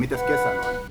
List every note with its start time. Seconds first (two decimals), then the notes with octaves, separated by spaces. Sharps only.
0.15 B4 F#5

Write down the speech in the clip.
Mitäs kesä noin